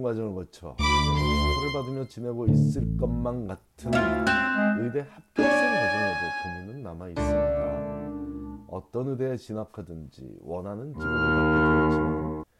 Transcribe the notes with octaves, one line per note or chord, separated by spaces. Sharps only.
D2 B5 D6
C6
A2 D3 A3
A1
D2
E4 F4
C4 F#6 G6 E7
G#3
D4 C#5 D5 G#5
C#2 A#2 D3 A3 D4
D#2 F6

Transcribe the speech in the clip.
과정을 거쳐 이제는 축하를 받으며 지내고 있을 것만 같은 의대 합격생 과정에도 고민은 남아 있습니다. 어떤 의대에 진학하든지 원하는 직업을 갖게 되었지만